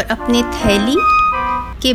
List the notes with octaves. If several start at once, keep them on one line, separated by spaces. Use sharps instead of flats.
D4 F4
A#3 C4 D#4 E4
D#6
B3 C5 B5 D6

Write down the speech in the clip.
अपने थैली के